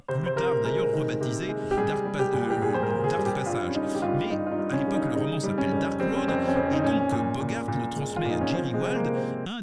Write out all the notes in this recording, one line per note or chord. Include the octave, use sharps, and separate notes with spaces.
C3 C5
C5
C3 A#4
G#3 A#4
D#3
C3
G#3
G4
G3 G#4
G3
G4
A#2
G4
A#2 G#4
C5
A#4
A#2
G#4
G3
G4
G2 F4
C#4
G3 D#4
G4
G2 F4
G2 D#4
F4
D#4
G2
C#4
G3
D#4
C#3 D#4
G3
C#4
F2
G3 C4
C#4
F2 C4
C#4
F2 C4
D#4
A#2 C#4
A#2
A#2
A#2
G#3
F4
A#2 D#4
C#4
F3 C4
G#3
C3
A#3
C3
C4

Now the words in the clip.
plus tard d'ailleurs rebaptisé Dark, Pa- euh, Dark Passage. Mais à l'époque, le roman s'appelle Dark Road, et donc euh, Bogart le transmet à Jerry Wald, un